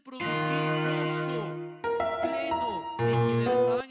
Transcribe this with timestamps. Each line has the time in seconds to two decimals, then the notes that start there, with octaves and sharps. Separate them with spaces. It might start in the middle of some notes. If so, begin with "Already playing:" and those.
0.21 D#3 F4 F#6
1.84 A#4
2.00 E5
2.23 E4
2.51 A#5
2.99 A#2
3.13 A#2
3.46 B3